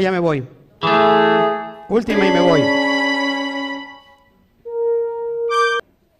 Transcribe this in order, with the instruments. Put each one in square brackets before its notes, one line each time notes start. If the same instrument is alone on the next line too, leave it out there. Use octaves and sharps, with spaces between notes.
[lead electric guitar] E3 A3 [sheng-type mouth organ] G#4
[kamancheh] C#4 B5 [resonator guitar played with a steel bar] D4 G#4
[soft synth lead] A#4
[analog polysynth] D6 G6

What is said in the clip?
ya me voy. Última y me voy.